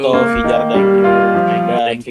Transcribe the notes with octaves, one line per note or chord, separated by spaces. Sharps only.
A#3
D#3
G3
F4
F3